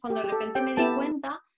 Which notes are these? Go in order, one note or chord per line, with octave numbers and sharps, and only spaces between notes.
G4
G4
A4
G4 G5
B3 E4 G4 A4 A5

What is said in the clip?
cuando de repente me di cuenta